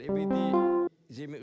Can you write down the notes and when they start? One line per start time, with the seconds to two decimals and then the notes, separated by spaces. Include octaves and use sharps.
0.09 G3
0.31 C4
0.53 F4